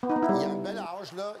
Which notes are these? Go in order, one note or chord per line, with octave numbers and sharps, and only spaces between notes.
B3
D#4
B3
E4
G3